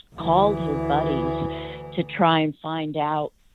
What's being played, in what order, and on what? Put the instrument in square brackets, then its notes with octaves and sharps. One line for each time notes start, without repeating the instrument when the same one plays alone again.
[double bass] D2 E3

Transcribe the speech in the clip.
called his buddies to try and find out